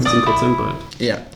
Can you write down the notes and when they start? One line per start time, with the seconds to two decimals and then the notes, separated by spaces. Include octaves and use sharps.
0.05 D5 D#6
0.26 E4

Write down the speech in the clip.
15% bald. ja,